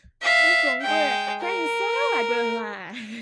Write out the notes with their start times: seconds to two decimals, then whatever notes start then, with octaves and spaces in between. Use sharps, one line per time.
0.22 E5 F5
0.81 G#3 G5
1.41 A#4